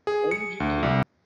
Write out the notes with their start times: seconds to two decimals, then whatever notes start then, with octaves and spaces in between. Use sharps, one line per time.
0.07 G#4
0.31 C#7
0.60 D2
0.83 C2